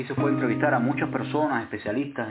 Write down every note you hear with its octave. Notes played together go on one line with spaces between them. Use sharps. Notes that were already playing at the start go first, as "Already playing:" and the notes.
C3 D#4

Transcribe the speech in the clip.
hice fue entrevistar a muchas personas especialistas